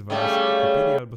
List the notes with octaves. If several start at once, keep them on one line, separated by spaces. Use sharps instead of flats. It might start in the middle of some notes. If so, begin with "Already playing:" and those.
C#3 G3 A3